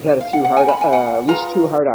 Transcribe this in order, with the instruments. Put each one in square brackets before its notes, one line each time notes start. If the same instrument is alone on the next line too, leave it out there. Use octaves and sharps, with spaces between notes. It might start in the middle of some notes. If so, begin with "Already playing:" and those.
Already playing: [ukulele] D#4
F5
F#5
F#5
G#5
B5
G#5
F#5
F4 G#4 B4 A#5